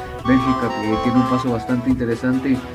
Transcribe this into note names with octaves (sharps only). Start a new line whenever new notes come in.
G4 C#6
C6
C4
A#5
C4
C#6
G4 C6